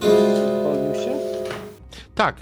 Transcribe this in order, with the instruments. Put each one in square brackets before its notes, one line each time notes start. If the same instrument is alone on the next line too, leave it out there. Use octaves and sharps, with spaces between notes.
[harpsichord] G3 G#3 F4 [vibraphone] F#4 C5 E5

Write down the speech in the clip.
zwolnił się? Tak,